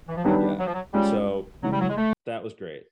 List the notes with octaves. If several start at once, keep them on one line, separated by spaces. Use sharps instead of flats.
E3
F3
D#3 F#3 G3 B3 D4 G4
F#3
F3
F#3
G3 G#3 C#4 F4
C#3 E3 F#3 G#3
G3
F#3
G#3
A3